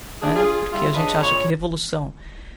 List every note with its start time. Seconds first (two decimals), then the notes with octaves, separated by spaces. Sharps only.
0.21 D4 G#4
0.35 F4 G#4
0.72 G3 E4 F4
0.95 D4 G#4 B4 C#5 D#5
1.22 A#2 C#5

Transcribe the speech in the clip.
né? porque a gente acha que revolução